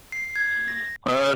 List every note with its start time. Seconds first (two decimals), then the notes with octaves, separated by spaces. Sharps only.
0.12 C7
0.36 G#6
0.68 A#6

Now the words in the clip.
Euh,